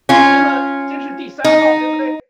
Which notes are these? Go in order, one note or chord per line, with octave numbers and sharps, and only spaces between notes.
C#4 F4
D#4